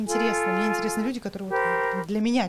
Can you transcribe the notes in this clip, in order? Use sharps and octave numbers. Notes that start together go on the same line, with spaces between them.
F4 A4 G#5
G4 A#4 C5 B5